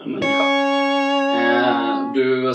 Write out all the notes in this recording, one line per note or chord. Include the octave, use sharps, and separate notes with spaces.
C#4 C#5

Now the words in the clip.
människa. Eh, du